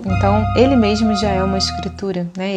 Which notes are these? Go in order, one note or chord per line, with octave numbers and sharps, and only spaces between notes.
C2 G2 B2 F5 D#6
E2 B2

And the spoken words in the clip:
Então, ele mesmo já é uma escritura, né?